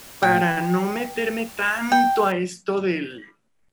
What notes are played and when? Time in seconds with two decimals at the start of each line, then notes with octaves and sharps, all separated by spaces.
0.23 G5
1.92 G5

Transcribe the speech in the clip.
para no meterme tanto a esto del